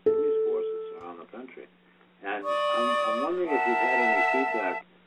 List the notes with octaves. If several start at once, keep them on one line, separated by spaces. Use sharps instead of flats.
A4
D5 C#6 D#6
A#4 E5 F#5 A5